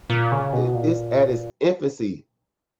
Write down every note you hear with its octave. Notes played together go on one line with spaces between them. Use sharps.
A#2
C#3
B2
A#2